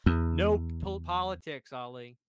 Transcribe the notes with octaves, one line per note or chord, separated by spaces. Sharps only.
E2